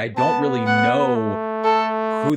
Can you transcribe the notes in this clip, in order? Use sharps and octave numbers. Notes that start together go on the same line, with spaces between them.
B3 A5
F#5
A3
A4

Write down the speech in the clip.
I don't really know who